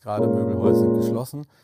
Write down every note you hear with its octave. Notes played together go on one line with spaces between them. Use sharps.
A#2 G#3 C#4 F4 A#4
A#2 G#3 C#4 F4 A#4